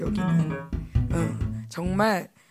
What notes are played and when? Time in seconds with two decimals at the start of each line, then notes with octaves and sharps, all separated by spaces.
0.06 G#3
0.17 F#3
0.28 E3
0.39 D#3
0.50 C#3
0.73 D#3
0.95 B2
1.10 B2
1.18 A2
1.41 A2
1.86 C#3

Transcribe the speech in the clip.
여기는 어, 정말